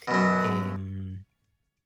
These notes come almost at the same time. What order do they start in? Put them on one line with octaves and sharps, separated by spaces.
B2 F#2 F#3